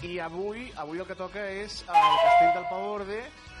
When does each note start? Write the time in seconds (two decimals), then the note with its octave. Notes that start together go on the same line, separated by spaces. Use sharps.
1.94 G#5
2.02 C6
2.10 B5
2.17 E5
2.25 F5